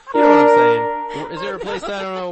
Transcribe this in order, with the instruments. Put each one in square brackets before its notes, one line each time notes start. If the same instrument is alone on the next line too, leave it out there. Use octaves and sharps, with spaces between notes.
[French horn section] D4 [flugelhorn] A#4